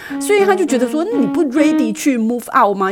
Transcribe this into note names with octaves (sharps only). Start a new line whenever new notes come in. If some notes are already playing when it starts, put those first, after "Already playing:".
C#4
G#3
A#3
C#4
D#4